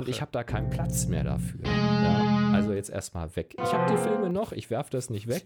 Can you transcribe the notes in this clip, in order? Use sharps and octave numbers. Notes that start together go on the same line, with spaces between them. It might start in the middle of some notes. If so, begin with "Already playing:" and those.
A#1 F2 C3
F1 G#3
B3 F4 F#4
C3 F3
A#3 C4 G#4